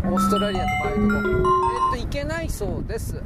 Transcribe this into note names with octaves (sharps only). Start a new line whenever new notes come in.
G3
E6
F#7
F#5
C7
G#4
G#3
F6
F#4
C6
A#5
C6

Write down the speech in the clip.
オーストラリアとかああいうとこ。えっと行けないそうです。